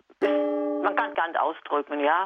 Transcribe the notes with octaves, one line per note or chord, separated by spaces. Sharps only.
D4 G#4 D5